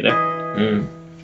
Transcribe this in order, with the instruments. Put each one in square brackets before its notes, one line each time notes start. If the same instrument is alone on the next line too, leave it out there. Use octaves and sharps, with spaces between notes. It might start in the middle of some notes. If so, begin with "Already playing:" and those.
[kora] E3 D#5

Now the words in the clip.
det. Mm.